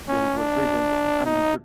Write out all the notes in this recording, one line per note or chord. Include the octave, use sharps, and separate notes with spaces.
C#4
D4
D#4